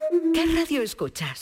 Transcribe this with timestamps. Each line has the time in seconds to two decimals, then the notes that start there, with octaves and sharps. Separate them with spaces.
0.01 D#5
0.11 F4
0.22 E4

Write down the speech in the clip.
¿Qué radio escuchas?